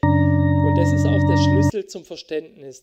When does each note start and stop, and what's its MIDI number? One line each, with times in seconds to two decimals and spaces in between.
0.03 1.70 42
0.03 1.70 49
0.03 1.70 62
0.03 1.70 82